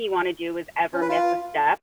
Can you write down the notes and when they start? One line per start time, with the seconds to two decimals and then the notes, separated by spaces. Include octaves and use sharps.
0.93 C#4
1.01 B4
1.09 F4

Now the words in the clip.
you want to do is ever miss a step,